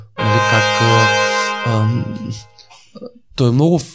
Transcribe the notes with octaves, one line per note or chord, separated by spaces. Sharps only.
G#3 A#4 C5